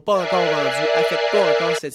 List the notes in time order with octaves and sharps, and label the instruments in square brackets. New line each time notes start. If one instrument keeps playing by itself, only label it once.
[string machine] A#4 D5 E5 G#5 F#6 C7